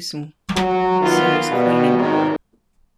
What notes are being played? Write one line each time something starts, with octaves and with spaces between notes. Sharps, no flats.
F#3
D#3 E3 B3 F4
B2 G3
G#1 C3 D#3